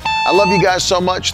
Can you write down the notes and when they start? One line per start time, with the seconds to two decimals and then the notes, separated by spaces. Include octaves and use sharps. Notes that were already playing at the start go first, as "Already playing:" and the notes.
0.06 A5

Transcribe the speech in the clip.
I love you guys so much.